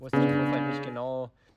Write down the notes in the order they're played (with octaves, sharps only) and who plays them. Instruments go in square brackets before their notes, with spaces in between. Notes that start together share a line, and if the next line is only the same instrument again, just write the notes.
[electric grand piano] C#3 [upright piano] B3 D4